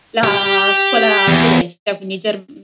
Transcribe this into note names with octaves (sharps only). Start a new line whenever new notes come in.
G4
E2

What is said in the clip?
la scuola tedesca, quindi ger-